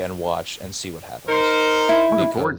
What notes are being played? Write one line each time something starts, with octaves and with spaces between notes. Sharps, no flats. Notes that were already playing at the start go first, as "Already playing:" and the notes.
D#4 A#4 C5
E4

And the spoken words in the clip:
and watch and see what happens. I'm looking forward